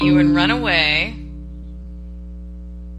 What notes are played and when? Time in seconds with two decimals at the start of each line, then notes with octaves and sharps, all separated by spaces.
0.01 D3 D4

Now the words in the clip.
you and run away.